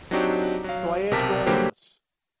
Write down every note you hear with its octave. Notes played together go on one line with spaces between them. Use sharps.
F#3 C4 D4 D#4 F#4 G4
F#3 F5
B1 C3 G4 A#4 A5 B6
D3 F#3 G3 A#3 G4 C5